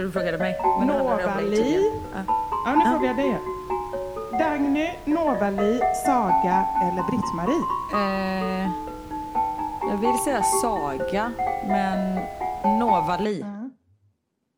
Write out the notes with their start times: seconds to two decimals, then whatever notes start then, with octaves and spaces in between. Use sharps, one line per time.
0.16 C#5 D#5
0.40 C#5 D#5 F5
0.59 A#5
0.63 F#4 G5 A5
0.88 C#5
1.11 C#5
1.35 A#4
1.57 D#4
1.81 D#4
2.04 B4
2.28 B4 A5 B5
2.52 G#4 A#5 C6
2.76 D#4 A5 B5
3.00 F#4
3.23 F#4
3.46 F#4
3.70 F#4 G#5 A#5
3.93 C#5
4.16 A4
4.33 F#5
4.40 F4 D#5 F5
4.64 F4
4.87 F4
5.11 F4 D5
5.27 D#5
5.34 F4 D5
5.58 A#4 D#5 F5
5.81 G#4 E5 F#5
6.05 C#4 E5 F#5
6.29 C#4 G5 A5
6.52 C#4 G5 A5
6.75 C#4 G5 A5
6.99 C#4 A#5 C6
7.22 F4 A#5 C6
7.46 F4 B5 C#6
7.62 C6
7.70 F4 B5 C#6
7.93 F4 C#6 D#6
8.16 F4
8.41 A4
8.65 D#4
8.87 B4
9.11 D#4
9.35 B4 G5 A5
9.58 D#4 G#5 A#5
9.81 G4 G#5 A#5
10.05 G4 G5 A5
10.29 E4
10.41 G5 A5
10.53 G4
10.76 E4
11.00 C5
11.24 E4
11.39 F#5
11.46 G#4 F5 G5
11.69 F4 E5 F#5
11.93 F4 D#5 F5
12.17 G#4 F5 G5
12.41 F4 F#5 G#5
12.64 C#5 G5 A5
12.87 F4 G5 A5